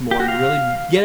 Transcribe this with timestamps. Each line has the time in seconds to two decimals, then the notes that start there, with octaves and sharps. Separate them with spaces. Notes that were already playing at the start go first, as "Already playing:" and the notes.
0.11 G4
0.20 F#4
0.28 F5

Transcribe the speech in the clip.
more and really get